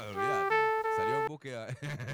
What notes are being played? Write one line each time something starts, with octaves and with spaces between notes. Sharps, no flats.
G4
A4
A4